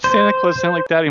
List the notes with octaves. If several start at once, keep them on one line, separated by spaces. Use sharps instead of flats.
C5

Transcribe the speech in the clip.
Santa Claus sound like Daddy?